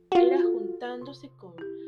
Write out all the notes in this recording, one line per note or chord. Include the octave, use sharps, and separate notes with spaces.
F4 F#4